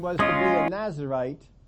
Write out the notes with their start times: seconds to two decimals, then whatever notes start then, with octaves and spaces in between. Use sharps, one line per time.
0.19 G#3 C#4 F4 D#5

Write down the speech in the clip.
was to be a Nazarite